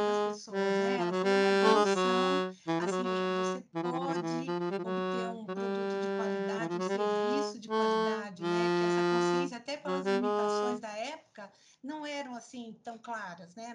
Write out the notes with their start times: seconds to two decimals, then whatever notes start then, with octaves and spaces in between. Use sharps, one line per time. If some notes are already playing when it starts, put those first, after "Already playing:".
Already playing: G#3
0.53 G3
0.98 F3
1.11 F#3
1.24 G3
1.63 A3
1.74 G#3
1.85 G3
1.96 F#3
2.68 E3
2.81 F3
2.86 G3
2.91 F#3
3.03 F#3
3.75 E3
3.83 F3
3.92 E3
4.00 F3
4.07 E3
4.15 F3
4.22 E3
4.47 F3
4.60 F3
4.71 G3
4.78 F3
4.84 F#3
5.48 F#3
5.55 G3
6.59 E3
6.69 F3
6.79 F#3
6.89 G3
6.98 G#3
7.70 A3
8.42 F3
9.86 F#3
10.04 G3
10.22 G#3